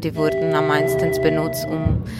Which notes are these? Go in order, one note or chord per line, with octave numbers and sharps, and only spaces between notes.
G4 E5
D#2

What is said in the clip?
Die wurden am meisten benutzt, um